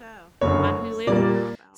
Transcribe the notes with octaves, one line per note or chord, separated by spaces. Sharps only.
F#1 F#2 D3 C#5
A#2 G3 A#3 D5